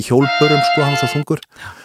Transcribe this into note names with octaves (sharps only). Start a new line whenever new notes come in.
D#4 E5 F5
F4 A4 F5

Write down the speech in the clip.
í hjólbörum sko, hann var svo þungur.